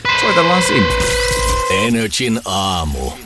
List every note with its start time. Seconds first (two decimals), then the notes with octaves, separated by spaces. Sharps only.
0.05 B4 C5